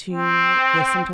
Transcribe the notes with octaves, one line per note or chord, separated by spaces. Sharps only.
C4